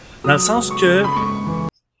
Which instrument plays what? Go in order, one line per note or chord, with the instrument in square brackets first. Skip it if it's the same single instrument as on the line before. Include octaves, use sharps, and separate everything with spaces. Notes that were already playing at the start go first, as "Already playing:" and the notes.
[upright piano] F#3 D#6
C#2
C#6
C#3
B5
G#2 C#6
E3